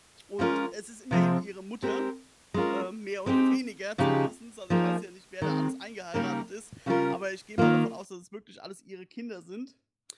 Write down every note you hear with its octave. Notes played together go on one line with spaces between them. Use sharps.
F3 G#3 C#4 F4 A#4
C3 F3 G#3 C4
G#3 C4 G4 A#4
G#3 C#4 F4 A#4
G#3 C4 D#4 G4
C#3 F3 G#3 D#4 G4
F3 A#3 D#4 G#4
D#3 G#3 C4
C#3 G3 A#3 D#4 A#4
C#3 G3 C#4 F4 A#4
D#3 A#3 F4